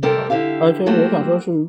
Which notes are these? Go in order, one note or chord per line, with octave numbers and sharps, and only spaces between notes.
C3 G3 C4 G4 A4 A#4
D3 E4 G4 F5
F#3 A3 A#3 C4 F#4 G4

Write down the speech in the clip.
啊。而且我想说，是